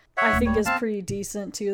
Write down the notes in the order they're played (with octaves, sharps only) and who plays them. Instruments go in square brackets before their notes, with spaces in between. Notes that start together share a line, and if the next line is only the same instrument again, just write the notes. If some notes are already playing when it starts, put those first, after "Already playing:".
[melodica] C#5 E5 F#5
[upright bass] D1
[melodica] G3 C#5
[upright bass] B3 [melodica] C4 F5 A5